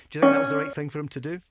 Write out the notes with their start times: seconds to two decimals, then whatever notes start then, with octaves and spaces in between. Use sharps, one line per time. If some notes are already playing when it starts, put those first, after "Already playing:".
0.22 C#4